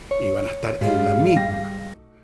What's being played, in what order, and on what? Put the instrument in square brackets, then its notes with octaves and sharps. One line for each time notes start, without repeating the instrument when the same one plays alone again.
[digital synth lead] C#5
[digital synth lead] G#2 [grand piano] G3 G#3 [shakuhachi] F5
[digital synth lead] G3 [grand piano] A#6